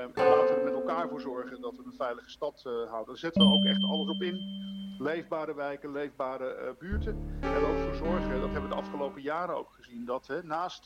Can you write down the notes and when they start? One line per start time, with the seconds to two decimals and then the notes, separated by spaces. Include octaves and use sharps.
0.17 B3 C4 A4
3.36 G3 G7
6.92 D1 D2
7.43 C#4 G4 A4
8.05 G3 D#4